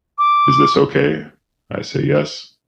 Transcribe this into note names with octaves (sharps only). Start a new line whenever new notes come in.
D6